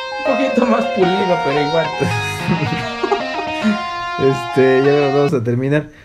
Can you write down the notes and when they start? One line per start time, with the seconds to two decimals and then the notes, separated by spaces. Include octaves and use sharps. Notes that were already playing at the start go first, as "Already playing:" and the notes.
Already playing: C5 A#5
0.12 G#5
0.25 D#5
0.30 F5
0.47 C#5
0.65 C#5
0.83 F5
1.02 A#4 F#5
1.30 F5
1.50 C5
1.56 A#4 F#5
1.75 A#5
1.84 C5
1.93 G#5
2.11 G#4
2.40 F3
2.49 F#3
2.57 G#3
2.66 A#3 F#5
3.11 F5
3.20 C4 D#5
3.34 D#4 F5
3.47 D#4 D#5
3.62 F4 D#5
3.75 F#5
4.30 G#5
4.49 G#5
4.66 F#5
4.84 F#4 F5
5.03 F5